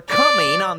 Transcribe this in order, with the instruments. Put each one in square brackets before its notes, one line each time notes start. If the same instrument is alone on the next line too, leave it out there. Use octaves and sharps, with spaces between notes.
[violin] D5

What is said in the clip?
coming on